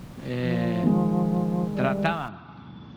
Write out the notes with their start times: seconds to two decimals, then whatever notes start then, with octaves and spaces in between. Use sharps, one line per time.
0.43 F3
0.83 D#3 G#3
1.74 G3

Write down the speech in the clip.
eh, trataban